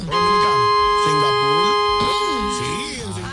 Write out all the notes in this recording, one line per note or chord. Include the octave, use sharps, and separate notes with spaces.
G#4 C6